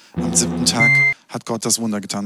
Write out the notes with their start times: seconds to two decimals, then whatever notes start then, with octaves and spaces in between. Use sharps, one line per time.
0.17 E2 F3 B3
0.80 C#3 C7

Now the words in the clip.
Am siebten Tag hat Gott das Wunder getan.